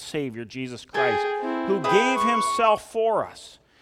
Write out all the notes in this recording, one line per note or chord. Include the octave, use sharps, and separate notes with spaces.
G#4 A4 G5 G#5
C4 E4
G#4 B4 E5 G5 D#6
C#6